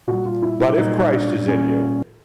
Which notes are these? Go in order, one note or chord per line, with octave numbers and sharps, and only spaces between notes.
A#2 G3 F#4
F4
E4
E4
A#2 G3 D#4
D4
A#2 G3 C#4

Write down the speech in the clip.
But if Christ is in you,